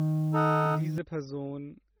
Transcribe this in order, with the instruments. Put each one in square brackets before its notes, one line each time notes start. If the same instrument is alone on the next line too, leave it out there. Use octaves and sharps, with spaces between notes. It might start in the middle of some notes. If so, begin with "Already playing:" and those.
Already playing: [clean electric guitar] D#3
[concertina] D#4 A4 D#5 F#5